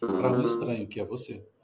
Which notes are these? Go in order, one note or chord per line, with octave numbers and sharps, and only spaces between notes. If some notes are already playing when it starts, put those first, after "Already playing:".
A#2
G2
F#2
G2
B2
A#2